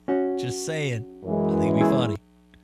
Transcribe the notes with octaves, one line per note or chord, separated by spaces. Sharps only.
C#4 F#4
F#2 E3 G#3
E4 G#4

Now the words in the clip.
Just saying. I think it'd be funny.